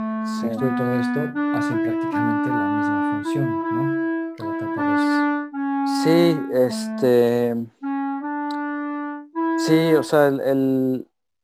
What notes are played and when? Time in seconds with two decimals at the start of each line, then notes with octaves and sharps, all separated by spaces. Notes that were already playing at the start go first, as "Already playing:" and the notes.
Already playing: A3
0.57 B3
1.34 D4
1.72 E4
2.11 D4
2.48 D4
3.24 E4
3.63 E4
4.40 E4
4.77 D4
5.54 C#4
6.68 A3
7.82 C#4
8.21 D4
9.35 E4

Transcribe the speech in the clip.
textura y todo esto hacen prácticamente la misma función, ¿no? Que la tapa rosca. Sí, este, sí, o sea, el,